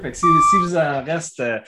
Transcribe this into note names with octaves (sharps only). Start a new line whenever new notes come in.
D6